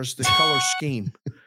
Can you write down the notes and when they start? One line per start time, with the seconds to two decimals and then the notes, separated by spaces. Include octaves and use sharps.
0.25 F#5 C#6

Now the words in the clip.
as the color scheme.